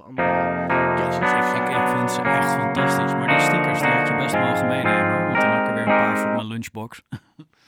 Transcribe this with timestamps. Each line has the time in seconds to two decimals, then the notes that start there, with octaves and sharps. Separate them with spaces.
0.18 F2 C3 F3 A#3 D#4
0.70 F2 C3 F3 A#3 D#4
1.21 F#3 B3 D4
1.73 F#3 B3 D4
2.25 C#3 F#3 A#3
2.76 C#3 F#3 A#3
3.28 D3 F3 A#3 D#4 F#4
3.80 D3 F3 A#3 D#4 F#4
4.32 G#2 F3 G#3 C4 F4
4.84 G#2 F3 G#3 C4 F4
5.35 G#3 C4 D#4 G4 A#4
5.87 G#3 C4 D#4 G4 A#4